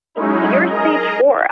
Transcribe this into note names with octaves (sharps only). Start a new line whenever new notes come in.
F#3 G#3 C#4 D#4 E4
G#4 A#4 D#5 A#5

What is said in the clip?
you're stage four.